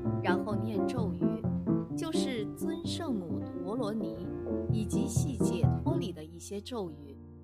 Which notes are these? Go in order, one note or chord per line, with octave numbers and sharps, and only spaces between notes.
A2
G3 C#4 F4
A2
G3 C#4 F4
F2
E3 A3
F2
E3 A3
D3
G3 D4 F4
D3
G3 D4 F4
G2
F3 C#4
G2
F3 C#4
D3
A3 E4 A4 C#5
D3
A3 E4 A4 C#5
E2
E3 G3 A#3
E2
E3 G3 A#3
E2
C#3 F3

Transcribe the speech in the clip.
然后念咒语。就是尊圣母陀罗尼以及系解脱里的一些咒语，